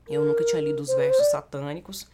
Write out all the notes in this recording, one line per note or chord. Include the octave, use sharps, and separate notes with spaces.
A#4
C5
B4
C5
D5